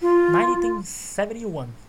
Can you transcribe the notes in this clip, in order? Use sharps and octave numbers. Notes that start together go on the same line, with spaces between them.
F4